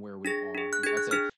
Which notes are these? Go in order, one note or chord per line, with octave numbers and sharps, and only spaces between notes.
D4 G#4 A#6
D4 G#4
F#6
D4 G#4 G#6
F#6
D4 G#4 F6